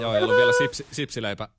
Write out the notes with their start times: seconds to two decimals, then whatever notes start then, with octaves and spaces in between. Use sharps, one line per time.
0.13 D#5
0.20 F#4
0.28 B4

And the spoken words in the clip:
joo, ei ollut vielä sipsi, sipsileipä